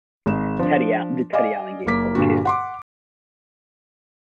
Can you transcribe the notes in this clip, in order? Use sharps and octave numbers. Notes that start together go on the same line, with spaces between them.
G#1 G#3 E7
F3 D4
D5 D#5 F5 G#5 D6
F#1 A#3 D6 B6
G2 A#2 D3 F#4
F#5 C6 D6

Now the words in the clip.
Teddy, the Teddy Allen game part two.